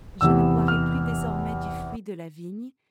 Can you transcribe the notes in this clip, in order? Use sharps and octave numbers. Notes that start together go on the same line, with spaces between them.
E2 C3 E3 B3 E6
F6